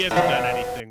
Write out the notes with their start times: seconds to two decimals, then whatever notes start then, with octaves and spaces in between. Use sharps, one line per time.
0.11 A2
0.16 F3
0.21 B2